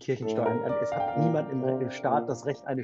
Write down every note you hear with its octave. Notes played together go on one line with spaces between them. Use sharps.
A2 A4
A#4
D5
F5
G5
F5
A#2
C3
A#2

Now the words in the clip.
Kirchensteuer ein. Es hat niemand im, im, Staat das Recht, eine